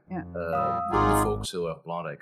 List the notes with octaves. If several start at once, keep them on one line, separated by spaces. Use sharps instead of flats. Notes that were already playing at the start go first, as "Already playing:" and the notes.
F2
A#2 G3 F5 D#6 E6
G#1 D#4 F4 G#4 F#5 D6